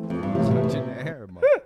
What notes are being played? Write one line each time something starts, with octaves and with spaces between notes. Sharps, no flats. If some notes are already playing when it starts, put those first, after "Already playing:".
Already playing: E3 A3 C4
F2
G2
A2 C3 E3 A3
B2
B2
C3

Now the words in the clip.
He was hunching the air.